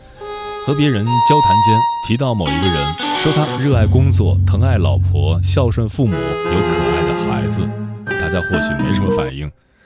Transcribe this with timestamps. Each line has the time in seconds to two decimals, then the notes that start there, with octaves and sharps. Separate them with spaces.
0.20 G#4
1.08 A#5
2.47 C#4
2.63 G#4 G#5
2.99 B3 D4
3.15 F#4 D5
3.42 C#2 B2
3.72 C#2 F#2 A#3
6.11 E3 G#4
6.45 E2 F3
7.17 A2 G#3
8.07 B1 F#2 G4 G6
8.53 A3 D#4 E5
8.79 C3 G3 B3 D#4 B5
9.08 A#4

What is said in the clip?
和别人交谈间提到某一个人，说他热爱工作、疼爱老婆、孝顺父母、有可爱的孩子，大家或许没什么反应。